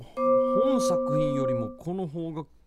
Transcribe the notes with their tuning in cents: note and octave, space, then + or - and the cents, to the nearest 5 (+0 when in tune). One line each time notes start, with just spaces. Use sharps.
B3 +0 C5 +15 D6 +0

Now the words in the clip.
本作品よりもこの方が